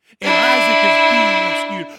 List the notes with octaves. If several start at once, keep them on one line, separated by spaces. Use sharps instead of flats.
D4 E4